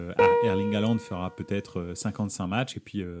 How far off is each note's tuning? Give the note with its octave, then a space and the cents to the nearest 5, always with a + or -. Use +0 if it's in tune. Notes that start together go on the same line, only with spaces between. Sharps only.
A#4 +30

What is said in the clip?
Erling Haaland fera peut-être 55 matchs et puis